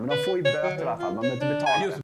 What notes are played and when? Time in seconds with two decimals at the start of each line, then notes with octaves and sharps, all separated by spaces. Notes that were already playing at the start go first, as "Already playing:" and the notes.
0.10 B4
0.45 C#5
0.63 F#3
0.78 E3
0.98 F4
1.22 C#5
1.40 D4
1.66 G#5